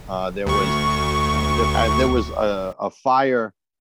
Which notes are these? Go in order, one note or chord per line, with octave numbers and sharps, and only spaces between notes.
D2 C#6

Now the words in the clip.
Uh, there was uh, there, uh, there was a, a fire